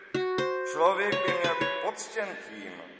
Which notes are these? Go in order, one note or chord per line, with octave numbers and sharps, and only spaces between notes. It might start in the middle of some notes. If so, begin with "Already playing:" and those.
F#4
C5
C#5
C5
B4
C#5